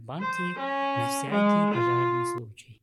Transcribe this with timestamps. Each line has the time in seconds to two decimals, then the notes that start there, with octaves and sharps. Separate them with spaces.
0.20 C5
0.59 C#4
1.30 G#3
1.74 F4